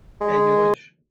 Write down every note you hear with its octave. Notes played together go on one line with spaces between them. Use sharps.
G#3